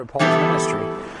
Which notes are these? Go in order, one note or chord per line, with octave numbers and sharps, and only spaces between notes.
E3 G3 B3 E4 A4